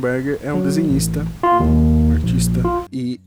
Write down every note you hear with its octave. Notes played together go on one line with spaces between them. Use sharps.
F#3
A1
F4
D#2
A#1
F4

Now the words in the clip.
Berger é um desenhista, um artista, e